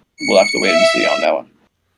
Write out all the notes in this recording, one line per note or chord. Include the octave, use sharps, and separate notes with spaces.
C#7
E5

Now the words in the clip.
we'll have to wait and see on that one.